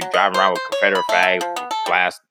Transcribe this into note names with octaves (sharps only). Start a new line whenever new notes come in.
F#3
D#5
C5
C5
C#5
B5
A3
E5
F3
B3
A4
G3